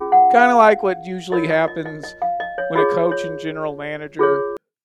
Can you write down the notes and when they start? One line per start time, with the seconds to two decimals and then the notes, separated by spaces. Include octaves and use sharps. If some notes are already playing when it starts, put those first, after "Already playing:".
Already playing: C#4 F4 G#4
0.12 F#5
0.36 F5
1.32 F4 A#4 C#5 D#5
1.50 D#5
1.67 D#5
1.86 D#5
2.04 D#5
2.22 F5
2.40 D#5
2.58 C#5
2.75 F4 G#4 C#5 D#5
3.11 C#5
4.19 F4 G#4 C#5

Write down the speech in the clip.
Kind of like what usually happens when a coach and general manager